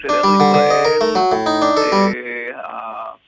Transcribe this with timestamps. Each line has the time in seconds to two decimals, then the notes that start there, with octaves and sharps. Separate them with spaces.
0.09 D4
0.24 G3
0.40 D3
0.54 D3
0.71 D#5
0.85 A#4
1.01 A3
1.15 F#3
1.32 A2
1.46 D#4
1.62 D4
1.77 A4
1.92 G3